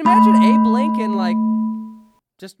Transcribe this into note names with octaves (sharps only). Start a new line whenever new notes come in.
A3 B5